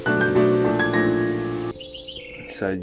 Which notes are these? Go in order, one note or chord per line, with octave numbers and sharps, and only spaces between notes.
B2 F#3 A3 D4 F#6
G6
B2 F#3 A3 D4
A#2 F3 A3 D4
G#6
A#2 F3 A3 D4 A#6